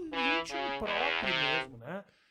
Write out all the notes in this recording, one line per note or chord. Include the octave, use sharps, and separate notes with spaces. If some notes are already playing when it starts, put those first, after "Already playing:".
E3
C#3
E2
C3